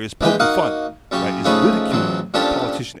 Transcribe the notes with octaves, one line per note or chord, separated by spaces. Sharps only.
A#1 E3 G#3 G4 B4 G5
A#3 D#4 F#4 F5 F#5
F#2 C#3 G4 C#6
C#3 F3 A3 D#4 B4 C#5
A1 E2 F3 F#3
A#2 F3 C#4 D4 G4 A4